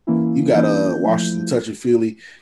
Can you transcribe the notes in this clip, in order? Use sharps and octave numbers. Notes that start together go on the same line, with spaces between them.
E3 A#3 C#4 E4
E3 A#3 C#4 E4 G6
F3 A3 E4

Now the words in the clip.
You got uh Washington touchy Philly.